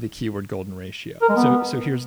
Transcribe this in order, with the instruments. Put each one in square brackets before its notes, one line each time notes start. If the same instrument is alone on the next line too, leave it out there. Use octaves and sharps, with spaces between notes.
[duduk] A#4
G#3
B3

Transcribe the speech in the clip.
the keyword golden ratio. So, so here's